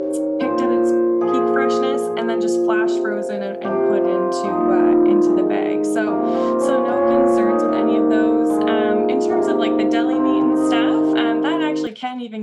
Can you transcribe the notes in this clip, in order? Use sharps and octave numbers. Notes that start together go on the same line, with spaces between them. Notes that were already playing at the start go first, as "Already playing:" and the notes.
Already playing: C3 D#3 C#5
A#2 F3 C5
A#2 F3 G#4
A#2 F3
C3 F3
C3 F3 G4
F4
A#2 F3 D#4
C3 D#3 G#3
C3 F3 A#3
C4
C#4
A#2 F3 C#4
C#4
D#4
C3 D#3 A#3
A#2 F3 G#3
C3 D#3 A#3
C3 D#3 C4
D#4
C3 D#3